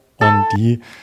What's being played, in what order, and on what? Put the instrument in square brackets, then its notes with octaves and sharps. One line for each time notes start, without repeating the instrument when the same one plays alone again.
[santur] A4